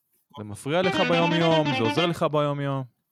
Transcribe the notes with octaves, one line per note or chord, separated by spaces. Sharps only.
G4
D#4
B3
C4
D4
D#4
F4
D#4
D4
C4
D4
F4